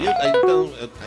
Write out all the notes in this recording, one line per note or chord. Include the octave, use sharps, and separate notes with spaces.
F#5
F5
E5
B4
F#4